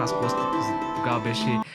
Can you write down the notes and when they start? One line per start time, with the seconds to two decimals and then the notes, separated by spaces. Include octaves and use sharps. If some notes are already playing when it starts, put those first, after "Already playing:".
Already playing: E3 D4
0.08 G3
0.22 C4
0.37 A4
0.53 E4
0.68 E4
0.81 A4
0.96 E4
1.12 A4
1.26 A3
1.41 A3